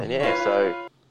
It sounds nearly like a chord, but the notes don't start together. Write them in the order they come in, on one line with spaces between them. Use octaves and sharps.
C#5 F4 B4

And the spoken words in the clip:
And yeah, so